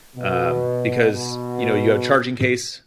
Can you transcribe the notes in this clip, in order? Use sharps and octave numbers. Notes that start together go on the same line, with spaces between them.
B2
B2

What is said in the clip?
Um, because you know you have a charging case.